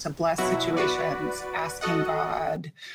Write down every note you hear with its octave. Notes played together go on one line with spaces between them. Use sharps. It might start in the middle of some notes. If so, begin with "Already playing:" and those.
B2 F#3 E4 F#4
F#4 B4 D5
F#4 A4 D#5 F#5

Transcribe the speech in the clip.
to bless situations, asking God